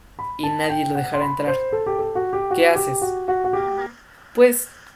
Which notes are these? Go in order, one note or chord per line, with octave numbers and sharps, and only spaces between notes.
B5
A5
G5
F#5
C6
B5
C5
A4
G4
A4
F#4
G4
F#4
G4
F#4
F#4
F#4
G4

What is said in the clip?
y nadie lo dejara entrar. ¿Qué haces? Pues